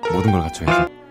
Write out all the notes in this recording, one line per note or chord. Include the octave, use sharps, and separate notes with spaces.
A4 A#4 A#5
G5
E3 F3 F4 C5 F5